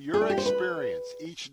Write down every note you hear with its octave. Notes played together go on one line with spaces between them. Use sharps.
G#4
D5
G4
C5
B4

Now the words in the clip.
your experience each